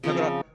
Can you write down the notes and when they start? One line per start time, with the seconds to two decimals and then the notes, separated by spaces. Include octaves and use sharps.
0.04 C#3 F3 C4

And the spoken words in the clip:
だから、